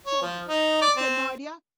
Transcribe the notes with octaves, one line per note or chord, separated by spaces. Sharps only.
C#5
F3
D#4
D5
C4